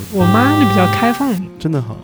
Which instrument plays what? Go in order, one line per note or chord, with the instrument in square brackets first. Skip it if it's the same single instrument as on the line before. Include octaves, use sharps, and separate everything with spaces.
[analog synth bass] G#2 [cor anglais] G4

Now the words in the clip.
我妈。就比较开放，真的好。